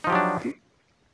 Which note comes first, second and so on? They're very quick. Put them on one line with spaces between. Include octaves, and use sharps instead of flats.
D#4 F3 G4 F#3 D4